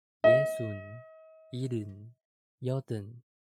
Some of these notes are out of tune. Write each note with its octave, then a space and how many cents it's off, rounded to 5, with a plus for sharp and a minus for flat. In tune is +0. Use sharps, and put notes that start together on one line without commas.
D#5 +40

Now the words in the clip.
耶孙、伊伦、尤等、